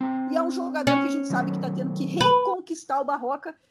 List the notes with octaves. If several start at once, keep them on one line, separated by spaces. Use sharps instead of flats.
C4 A#5
C#4
D#3 F#3 A3
B4